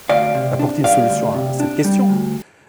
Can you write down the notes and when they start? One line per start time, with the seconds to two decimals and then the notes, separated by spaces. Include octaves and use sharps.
0.09 D2 D5 F5
0.35 C3
0.59 D4
0.84 G3 D5 F5
1.10 D2
1.35 C3
1.60 D4
1.84 G3
2.09 D2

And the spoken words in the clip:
d'apporter une solution à cette question.